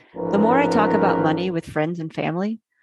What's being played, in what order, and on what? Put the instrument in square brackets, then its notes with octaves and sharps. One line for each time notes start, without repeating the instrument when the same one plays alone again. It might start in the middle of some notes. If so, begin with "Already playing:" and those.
[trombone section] A1 G#2 F3 C#4 A#4 B4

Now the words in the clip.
The more I talk about money with friends and family,